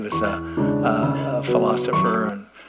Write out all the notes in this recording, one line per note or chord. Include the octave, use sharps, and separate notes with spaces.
E2 C#6
C#3 G#3 D4
C#3
F#3 B3
F#2 C#6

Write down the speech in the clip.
was a, a, a philosopher, and